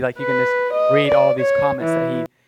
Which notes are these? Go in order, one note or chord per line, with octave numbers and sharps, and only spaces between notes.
B4
D#5
D5
C#5
E3